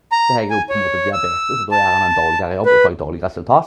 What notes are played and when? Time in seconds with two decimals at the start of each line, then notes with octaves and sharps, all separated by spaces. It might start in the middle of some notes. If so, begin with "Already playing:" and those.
0.12 A#5
0.50 G#5
0.70 C#5
1.13 E6
1.71 A5
2.66 B4